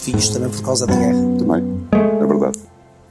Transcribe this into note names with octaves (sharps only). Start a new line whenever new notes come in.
G#2
F#2 B3
G#3 A3